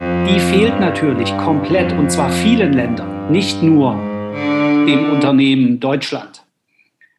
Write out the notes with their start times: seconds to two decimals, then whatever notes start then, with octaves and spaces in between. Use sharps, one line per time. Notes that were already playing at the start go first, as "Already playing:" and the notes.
Already playing: F2
0.62 G2
1.15 G2
1.68 F2
2.74 G2
3.81 G#2
4.33 D3
4.86 D3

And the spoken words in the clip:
die fehlt natürlich komplett und zwar vielen Ländern, nicht nur dem Unternehmen Deutschland.